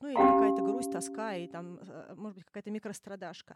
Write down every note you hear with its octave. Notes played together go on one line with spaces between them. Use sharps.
C#4 G4 F5 A#5